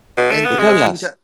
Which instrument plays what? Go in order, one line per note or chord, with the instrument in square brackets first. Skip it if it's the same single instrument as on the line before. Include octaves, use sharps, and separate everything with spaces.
[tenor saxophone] B2
A3
B3
G#3